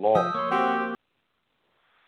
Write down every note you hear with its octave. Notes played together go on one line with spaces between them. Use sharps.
F3 D#6 E6 G6
A#3 C#5 C6
C4 F#4 G4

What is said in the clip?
Law.